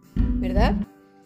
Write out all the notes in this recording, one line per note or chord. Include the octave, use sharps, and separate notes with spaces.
F#1 B3
F#3 G#3